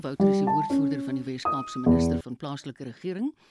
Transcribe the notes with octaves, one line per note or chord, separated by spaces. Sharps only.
G3
A5
C#4
D#6
E2